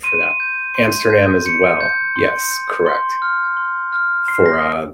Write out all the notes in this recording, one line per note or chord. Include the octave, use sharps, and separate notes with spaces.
C6 D#7
G6
C6
G6
C6 C#7
G6
C6
G6
C6
F6
C6
F6
C6 C7
A#6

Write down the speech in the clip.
for that. Amsterdam as well. Yes, correct. For uh,